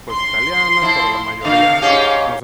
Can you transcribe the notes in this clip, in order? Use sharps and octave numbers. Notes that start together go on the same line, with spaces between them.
C6
F3 E4
D3 F5
G#2 C#4 G4